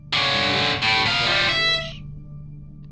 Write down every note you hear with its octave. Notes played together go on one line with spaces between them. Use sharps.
D3 C#4
A2
B3 F5
G3 F4
E5